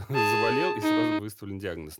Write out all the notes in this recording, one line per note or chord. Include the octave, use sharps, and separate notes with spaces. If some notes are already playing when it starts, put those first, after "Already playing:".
G#4 A5
D#4